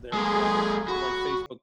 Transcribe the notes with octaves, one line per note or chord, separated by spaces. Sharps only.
G#3 A#3 G#4
F#4 B5